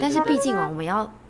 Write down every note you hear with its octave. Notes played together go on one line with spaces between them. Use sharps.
D#4
A#4
C#5
G4